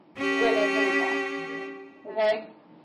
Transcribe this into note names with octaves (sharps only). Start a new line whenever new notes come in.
C#4 G4